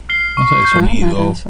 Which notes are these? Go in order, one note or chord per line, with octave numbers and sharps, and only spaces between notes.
F6 C7 G7
C#6
G6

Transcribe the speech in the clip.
no sé, sonido,